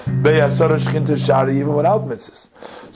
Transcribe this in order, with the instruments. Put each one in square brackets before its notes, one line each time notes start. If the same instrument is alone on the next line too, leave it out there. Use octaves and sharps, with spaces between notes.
[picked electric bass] C3 F#3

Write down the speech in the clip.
Beyasor Shari, even without mitzvahs.